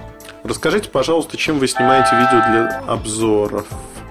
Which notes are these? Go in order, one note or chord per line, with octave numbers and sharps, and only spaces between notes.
E5 G5 A5